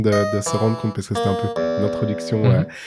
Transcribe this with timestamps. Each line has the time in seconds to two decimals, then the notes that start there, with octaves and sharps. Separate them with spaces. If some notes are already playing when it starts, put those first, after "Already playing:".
0.12 D#5
0.46 E3
1.15 A#3
1.56 E2